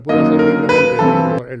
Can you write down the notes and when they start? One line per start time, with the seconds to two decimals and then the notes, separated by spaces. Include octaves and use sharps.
0.09 F#2 D#3 F#3 A#3 D#5
0.39 A#4
0.69 B4
0.99 G2 E3 A3 C4 A4